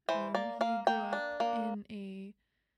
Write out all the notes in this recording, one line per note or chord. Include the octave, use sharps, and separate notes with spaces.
E3 C5
A#3 D5
A#3 F5
A#3 G5
D4
A#3